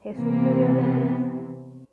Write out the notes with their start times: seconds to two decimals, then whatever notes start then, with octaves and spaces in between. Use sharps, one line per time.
0.16 C3 E3 A#3
0.77 B3